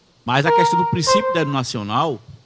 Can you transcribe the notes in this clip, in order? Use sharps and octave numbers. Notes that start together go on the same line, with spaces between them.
A#4
C5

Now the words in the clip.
Mas a questão do princípio denominacional,